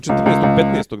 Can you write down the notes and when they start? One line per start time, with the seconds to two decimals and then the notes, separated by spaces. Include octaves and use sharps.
0.09 C#2
0.26 C#2
0.43 C#2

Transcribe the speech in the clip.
14. 15.